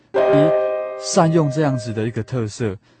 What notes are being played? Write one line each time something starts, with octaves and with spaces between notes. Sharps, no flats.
G4 C5 D#5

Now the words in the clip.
一善用这样子的一个特色，